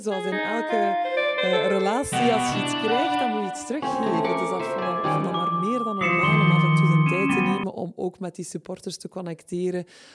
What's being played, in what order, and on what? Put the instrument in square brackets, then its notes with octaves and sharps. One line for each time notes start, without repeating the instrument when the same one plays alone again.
[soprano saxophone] G#4
D#4
F4
C5
D5
C5
A4
[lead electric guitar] B2 [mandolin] F#4 G4 D#5
[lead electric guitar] D4 [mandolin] E4
[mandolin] F#5 B5
[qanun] C4 C#4
A3 A#5
A#4 C#6 D6
C5 E5
D5 G#5
D#3 G3 C#4 G5
[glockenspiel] D6
[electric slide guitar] F#3 F4 C5 [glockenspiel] D#6 C#7 E7
[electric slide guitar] D#3 F3 [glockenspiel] C6 G7
[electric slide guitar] C#4 [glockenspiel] D#7 E7
[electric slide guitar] G3 B3 F#4 [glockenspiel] D#7 G7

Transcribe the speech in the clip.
zoals in elke uh, relatie, als je iets krijgt, dan moet je iets teruggeven. Dus ik vond, dat, vond dat maar meer dan normaal om af en toe de tijd te nemen om ook met die supporters te connecteren